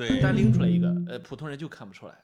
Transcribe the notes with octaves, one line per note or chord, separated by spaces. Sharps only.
C4
C#3
A3
B2
F3